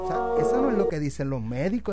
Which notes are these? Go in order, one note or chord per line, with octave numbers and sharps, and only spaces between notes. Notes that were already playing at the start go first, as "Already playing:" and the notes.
Already playing: F#3
A#3
A2
A#3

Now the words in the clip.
O sea, eso no es lo que dicen los médicos.